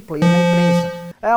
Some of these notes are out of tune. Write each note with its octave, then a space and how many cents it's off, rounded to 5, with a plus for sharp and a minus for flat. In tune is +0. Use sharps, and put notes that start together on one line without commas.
F3 -10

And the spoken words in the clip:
player na imprensa. É